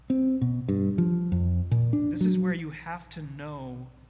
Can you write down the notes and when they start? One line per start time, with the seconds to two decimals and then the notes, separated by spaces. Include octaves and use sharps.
0.10 C4
0.41 B2
0.69 G2
0.98 F3
1.32 F2
1.71 A#2
1.93 D4
2.21 F#3